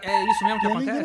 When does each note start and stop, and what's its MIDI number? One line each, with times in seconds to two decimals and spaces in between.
0.08 0.73 81
0.08 0.73 82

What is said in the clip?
É isso mesmo que E ela acontece?